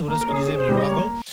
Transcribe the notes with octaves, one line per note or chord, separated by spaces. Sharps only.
A#3
A#4
C#4 G#4
G#4
C5
G3
D#5
C#5
A#3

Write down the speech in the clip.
Voilà ce que disait Emmanuel Vargon.